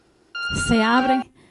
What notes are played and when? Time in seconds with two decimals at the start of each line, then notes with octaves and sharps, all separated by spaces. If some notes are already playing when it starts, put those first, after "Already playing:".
0.35 F6
0.96 G4 C#5 G5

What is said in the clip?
Se abre